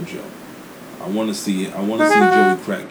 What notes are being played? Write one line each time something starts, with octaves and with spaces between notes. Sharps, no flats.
D#4
G#4
F#4
F#4